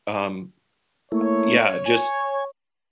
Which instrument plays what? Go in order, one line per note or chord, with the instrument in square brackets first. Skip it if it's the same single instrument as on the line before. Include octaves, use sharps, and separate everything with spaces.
[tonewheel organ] A3 A#3 E4 [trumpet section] C#5
[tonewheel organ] G#5